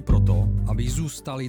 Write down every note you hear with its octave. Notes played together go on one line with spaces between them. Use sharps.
G1 A2